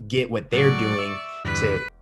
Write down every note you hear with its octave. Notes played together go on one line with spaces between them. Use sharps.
A2 F#3 D5 C#6
E5
E2 G2 D3 B4